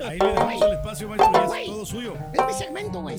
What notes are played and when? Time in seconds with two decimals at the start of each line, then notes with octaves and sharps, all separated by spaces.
0.21 G3 A3
0.37 A#3 D#4
0.61 D#5
1.19 G#4 G5 A5
1.34 A3 F4 B4
2.39 C4